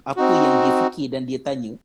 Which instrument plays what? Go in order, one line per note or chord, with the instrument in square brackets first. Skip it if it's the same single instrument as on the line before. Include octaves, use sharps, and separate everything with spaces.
[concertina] C4 D#4 F#4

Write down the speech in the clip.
apa yang dia fikir dan dia tanya